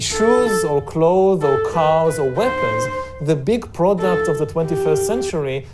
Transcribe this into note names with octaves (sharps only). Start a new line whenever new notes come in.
A4
A4
B4
B4
C5
A4
G4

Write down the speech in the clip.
shoes or clothes or cars or weapons. The big products of the 21st century